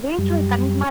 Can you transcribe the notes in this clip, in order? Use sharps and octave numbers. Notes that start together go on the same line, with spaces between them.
F#2 G3